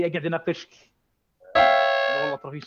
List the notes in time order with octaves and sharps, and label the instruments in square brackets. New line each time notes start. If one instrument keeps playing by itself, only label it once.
[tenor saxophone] C#5 [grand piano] E5 F5 G5